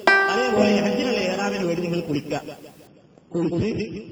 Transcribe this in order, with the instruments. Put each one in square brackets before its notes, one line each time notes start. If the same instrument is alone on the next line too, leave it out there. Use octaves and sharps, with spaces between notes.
[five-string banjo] G4
[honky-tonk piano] G#3 B3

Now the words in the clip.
അതേപോലെ ഹജ്ജിനുള്ള ഏറാമിന് വേണ്ടി നിങ്ങൾ കുളിക്കുക. കുളിച്ച്